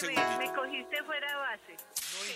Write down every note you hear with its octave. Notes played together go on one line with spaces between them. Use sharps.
E4 F#4 G#4 D#5